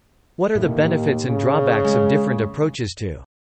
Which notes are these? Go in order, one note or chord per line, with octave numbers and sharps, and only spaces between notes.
D#2 A2
C#3
G#3